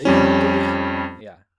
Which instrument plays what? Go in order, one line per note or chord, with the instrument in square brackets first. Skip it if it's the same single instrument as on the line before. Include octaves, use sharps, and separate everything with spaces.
[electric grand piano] F2 G3 C#4